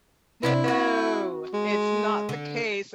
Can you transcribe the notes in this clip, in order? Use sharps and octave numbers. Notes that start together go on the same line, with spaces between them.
C3 D4 E4 D5
F#4
G#3
D3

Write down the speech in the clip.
No, it's not the case.